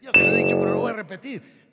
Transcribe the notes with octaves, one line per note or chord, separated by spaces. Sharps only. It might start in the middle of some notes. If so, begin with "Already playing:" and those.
F#1 E7